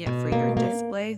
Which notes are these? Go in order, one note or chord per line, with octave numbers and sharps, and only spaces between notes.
B2
A#3
A#3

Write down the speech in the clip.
it for your mm-hmm. display.